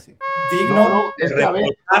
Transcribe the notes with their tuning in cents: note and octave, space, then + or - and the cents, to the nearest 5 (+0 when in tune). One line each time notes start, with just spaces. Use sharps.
C#5 -20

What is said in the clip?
sí. digno de